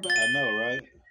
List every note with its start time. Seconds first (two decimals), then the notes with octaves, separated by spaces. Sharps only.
0.03 G7
0.10 A6
0.16 D#7
0.22 G7